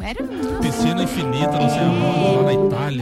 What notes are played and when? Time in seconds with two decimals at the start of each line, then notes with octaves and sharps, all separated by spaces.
0.19 C4
0.39 A4
0.59 A#3
0.79 A#3
1.00 C4
1.19 A4
1.40 D3
1.60 A#3
1.81 F3
2.00 D3
2.21 G3
2.41 G3
2.61 G3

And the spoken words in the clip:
Era um. não sei Piscina se- infinita, não sei É, aonde, lá na Itália.